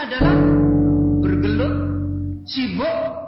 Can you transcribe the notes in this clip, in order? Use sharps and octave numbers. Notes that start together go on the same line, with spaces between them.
F#1 D3 E3 C#4